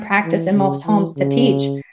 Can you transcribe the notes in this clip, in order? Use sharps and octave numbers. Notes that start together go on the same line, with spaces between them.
E3
C#3
E3
C#3